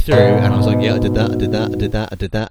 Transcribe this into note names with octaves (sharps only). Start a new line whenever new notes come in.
G#2 B2 B3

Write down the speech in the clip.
through, and I was like, "Yeah, I did that. I did that. I did that. I did that.